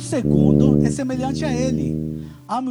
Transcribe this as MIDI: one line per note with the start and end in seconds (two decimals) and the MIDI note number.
0.25 0.90 38
1.13 2.36 39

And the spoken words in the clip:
segundo é semelhante a ele: ame